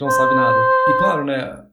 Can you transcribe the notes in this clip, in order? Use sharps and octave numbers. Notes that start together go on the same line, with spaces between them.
C5